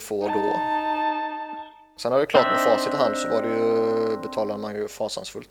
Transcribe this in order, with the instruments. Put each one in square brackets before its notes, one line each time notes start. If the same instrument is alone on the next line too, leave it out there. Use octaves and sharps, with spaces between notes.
[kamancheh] D#4 A5
[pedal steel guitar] C4 D4 D#4 E5